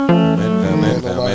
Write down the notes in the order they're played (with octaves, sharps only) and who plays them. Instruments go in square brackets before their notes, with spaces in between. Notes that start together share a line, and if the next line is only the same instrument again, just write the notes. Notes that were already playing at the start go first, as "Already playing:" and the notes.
Already playing: [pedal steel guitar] C#4
[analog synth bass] F3 [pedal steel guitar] A3
[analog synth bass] E3
[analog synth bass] F3 [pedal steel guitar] A3
[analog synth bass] F#3
[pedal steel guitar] D#3 [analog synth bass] F3